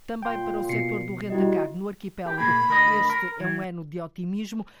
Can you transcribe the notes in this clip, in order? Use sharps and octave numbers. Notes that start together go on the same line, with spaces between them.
A#2 G5 C6
B2 C7 C#7
G3 E4 F#4 D#5
G4
A#2 A#3 G#4 B5
D2 A#4 D#5
A#4
E3